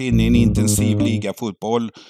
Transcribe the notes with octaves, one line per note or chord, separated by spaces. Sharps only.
A#1
G#2
G#2
G#2
D4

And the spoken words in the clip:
inne i en intensiv ligafotboll